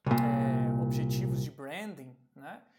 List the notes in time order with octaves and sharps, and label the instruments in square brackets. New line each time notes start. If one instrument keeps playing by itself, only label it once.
[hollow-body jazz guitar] C2 A#2